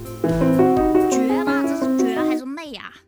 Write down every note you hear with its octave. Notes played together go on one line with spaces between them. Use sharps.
E3
C4
F#4
D#4
F#4
C4
G#4
C#4
E4
C4
F#4
D#4